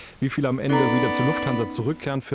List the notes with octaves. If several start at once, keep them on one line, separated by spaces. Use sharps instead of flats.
B3 C#4 D#4 A4 D5 A#5 B5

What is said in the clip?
wie viele am Ende wieder zu Lufthansa zurückkehren.